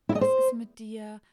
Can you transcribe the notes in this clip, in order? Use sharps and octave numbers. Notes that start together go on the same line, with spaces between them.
E4
D#5
C5